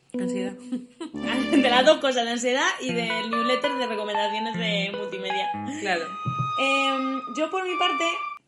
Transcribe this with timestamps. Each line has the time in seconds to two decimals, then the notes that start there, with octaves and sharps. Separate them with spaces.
0.14 B3
1.14 D2 D5
2.89 F3
3.10 B4
3.33 D5
3.64 B4
4.15 A5
4.54 F3
4.94 B4
5.12 B4
5.30 G#5
5.54 G#2
5.99 D#6
7.71 D6